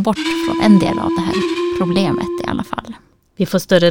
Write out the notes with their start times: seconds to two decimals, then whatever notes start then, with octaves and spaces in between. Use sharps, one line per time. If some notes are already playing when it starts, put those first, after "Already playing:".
0.16 D#4
0.24 E4
1.32 F#4
1.40 F4
1.47 E4
1.55 F4